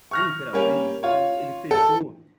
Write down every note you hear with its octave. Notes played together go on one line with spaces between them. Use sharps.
C#6 F6 A#6
G3 A#3 C#4
F4 C#5
A4